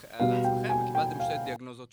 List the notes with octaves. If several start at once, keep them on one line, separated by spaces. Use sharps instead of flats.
B2 G3 B3 F5
G5
G#5
G5
F5